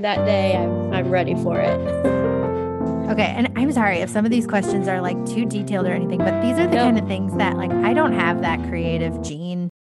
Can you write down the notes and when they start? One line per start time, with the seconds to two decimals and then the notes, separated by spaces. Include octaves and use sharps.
0.16 G2 D5
0.53 F3 A#3
0.91 C3
1.30 F3 A3
1.55 D5
1.66 F2 C5
1.85 D5
2.05 C3 G3 C4 C5
2.24 A#4
2.42 F2 A4
2.80 E3 A3 C4
3.17 G2
3.56 E3 A#3
3.93 A#2
4.31 G3 A#3
4.63 F4
4.68 C3 G4
5.06 G3 A#3
5.44 C3
5.81 G3 A#3
6.19 G2 E4
6.57 F3 A#3
6.94 G2
7.32 F3 C4
7.70 A#2 F4
8.07 A3 C4
8.46 E2
8.82 E3 A#3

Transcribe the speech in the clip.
that day i'm, I'm ready for it okay and i'm sorry if some of these questions are like too detailed or anything but these are the nope. kind of things that like i don't have that creative gene